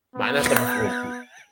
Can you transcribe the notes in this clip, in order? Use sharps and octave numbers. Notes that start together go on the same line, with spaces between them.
B3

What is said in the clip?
معناته مسؤول فيه.